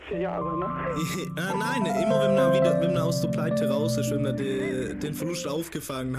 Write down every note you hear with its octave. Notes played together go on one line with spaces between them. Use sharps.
F3 D5
D6
D3 C6
E6
C4 D6
F3 D6
D3
A5
B3 B5
G3 E5
F5
E5
D3 C5
C4 C5
E5
F3 D5
C3
A3
A3 D5
B2
D4
G3
E3
B3
F3 C5